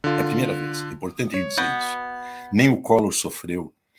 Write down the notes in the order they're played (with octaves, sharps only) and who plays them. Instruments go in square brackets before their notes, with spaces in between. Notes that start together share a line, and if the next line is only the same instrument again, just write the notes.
[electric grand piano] D3 F4
C#5
[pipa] B2 B3 [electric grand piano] G6